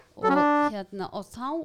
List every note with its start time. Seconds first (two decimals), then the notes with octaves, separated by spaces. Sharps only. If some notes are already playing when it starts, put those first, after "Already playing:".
0.23 A4
0.29 C#4
0.35 D4